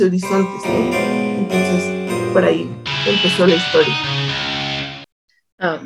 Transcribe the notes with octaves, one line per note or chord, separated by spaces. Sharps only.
G3 C5
E2 A2 F3 G3 D#4
G#2 B2 C#4 C5 D5 F5
F#2 C4 D4 F#4 G#4 D5
G2 A#2 C5 D#6
C#3 E4
G3 F#5
D#4
C#3
C#2